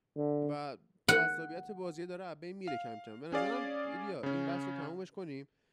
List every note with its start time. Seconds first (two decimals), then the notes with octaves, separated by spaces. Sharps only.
0.16 D3
1.08 F#5
2.68 F5
3.32 C#4 G#4 D5 F5
4.23 C#3 C#4